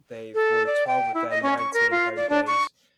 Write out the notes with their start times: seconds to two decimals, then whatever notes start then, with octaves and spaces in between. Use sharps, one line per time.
0.35 A4
0.67 D5
0.87 G5
1.14 E4
1.30 D#5
1.43 C#4
1.58 C#6
1.74 A#4
1.91 F4
2.16 D5
2.30 D4
2.47 C#6